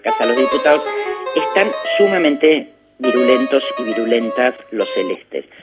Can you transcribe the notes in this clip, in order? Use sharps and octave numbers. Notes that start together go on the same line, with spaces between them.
A4
D#5
C#5
C5
A4
G#4
G#4
F#4
C5
A4
C5
C#5
D#5
E5
D#5
C#5
D#5
C#5
D#5
D#5
E5
E5
C#5
C5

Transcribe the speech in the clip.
casas de los diputados, están sumamente virulentos y virulentas los celestes.